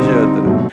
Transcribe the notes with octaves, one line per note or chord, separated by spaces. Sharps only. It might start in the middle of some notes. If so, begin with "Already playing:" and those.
Already playing: D3 G3 C4 D#4
B2 F#3 A3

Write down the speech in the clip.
janta. Né?